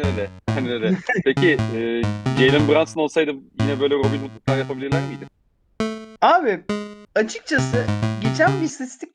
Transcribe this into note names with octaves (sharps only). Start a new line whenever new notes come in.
F#2
A2
C#3
A2
G#2
C3
C#3
C#3
A2
A2
A2
C3
C#3
A3
G#3
C3
A2
G#2
A2
C3
C#3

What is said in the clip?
öyle. Aynen öyle. Peki e, Jalen Brunson olsaydı yine böyle Robin Hood'luklar yapabilirler miydi? Abi açıkçası geçen bir istatistik